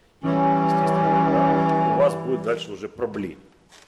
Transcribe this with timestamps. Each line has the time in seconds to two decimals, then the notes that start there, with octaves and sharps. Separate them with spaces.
0.24 E3 G3 C#4